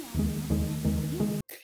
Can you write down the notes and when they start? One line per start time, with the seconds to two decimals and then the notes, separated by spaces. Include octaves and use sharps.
0.15 D#2 D#3 G#3
0.50 D#2 D#3 G#3
0.85 D#2 D#3 G#3
1.20 D#3 G#3